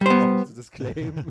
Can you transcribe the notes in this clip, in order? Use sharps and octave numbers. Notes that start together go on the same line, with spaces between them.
G3 B3 C5